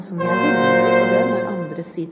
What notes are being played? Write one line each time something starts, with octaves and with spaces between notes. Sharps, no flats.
A#2 F#3 C5